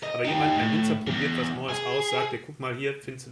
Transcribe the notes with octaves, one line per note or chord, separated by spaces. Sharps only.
D#5
D#4 G4
A2
E2 G2
G#4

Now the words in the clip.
Aber jemand, ein Winzer probiert was Neues aus, sagt, ja, guck mal hier, findest du